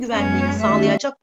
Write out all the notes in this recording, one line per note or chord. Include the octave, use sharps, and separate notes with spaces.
F#2 G#3 B3 C#4
D#3 A3 C#4 F#4 E5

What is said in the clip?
güvenliğini sağlayacak